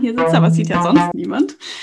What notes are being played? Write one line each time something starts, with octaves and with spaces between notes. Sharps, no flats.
E3
F3
F3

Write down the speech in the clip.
hier sitze, aber es sieht ja sonst niemand.